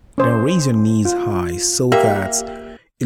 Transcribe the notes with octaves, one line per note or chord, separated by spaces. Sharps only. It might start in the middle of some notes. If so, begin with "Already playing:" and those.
C#4 C5
F4
A#3 G4 E5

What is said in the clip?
Then raise your knees high so that it